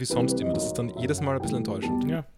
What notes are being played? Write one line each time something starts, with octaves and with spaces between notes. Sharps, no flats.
C2 C3 E3 G3 B4
B4
B4
D#5
D#2 D#3 F#3
F#2 F#3 E5
F#5
A2 E3 G3 G5
E2 B2 G3 A5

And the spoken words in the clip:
wie sonst immer. Das ist dann jedes Mal ein bisschen enttäuschend. Ja,